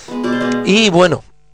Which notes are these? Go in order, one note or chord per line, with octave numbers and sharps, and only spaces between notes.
G#3 B3
B2 D5
C5
G#3 B3 D5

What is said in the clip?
Y bueno,